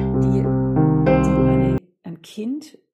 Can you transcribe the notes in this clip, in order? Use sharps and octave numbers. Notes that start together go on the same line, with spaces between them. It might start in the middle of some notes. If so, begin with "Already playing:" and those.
Already playing: C2
C3
C3
D#3
C2 C4 C5
C3